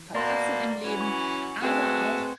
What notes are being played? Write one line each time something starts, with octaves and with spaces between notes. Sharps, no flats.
B2 A#3 D5 C6
E3 F#3 C#4
C#6
G#3 A3 C4 F#4 B4